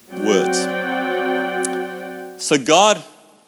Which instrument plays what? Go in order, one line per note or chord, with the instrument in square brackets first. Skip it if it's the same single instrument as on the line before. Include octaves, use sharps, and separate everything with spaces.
[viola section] F#3 C4 F#4 D5 F#5 G5